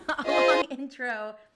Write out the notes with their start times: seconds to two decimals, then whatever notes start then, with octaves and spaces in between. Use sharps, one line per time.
0.25 F4 G#4 C5 D#5